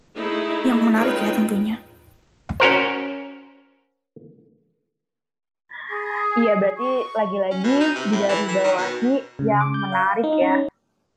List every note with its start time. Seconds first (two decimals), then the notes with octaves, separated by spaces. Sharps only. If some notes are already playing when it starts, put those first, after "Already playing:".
0.14 A3 D#4 E4 G#4
0.95 G#3 C#4 D#4 F4 B4 G5
2.60 C#4 F#4 A#4 C5
5.89 G#4
6.78 C#6
7.51 C#4
7.63 B2
7.80 D#4
7.95 C3
8.12 A2
8.29 E3
8.48 E3
8.64 D#3
8.78 B2
9.39 C#3
9.61 D6
9.74 G6
9.92 F5
10.24 D#4
10.41 C#4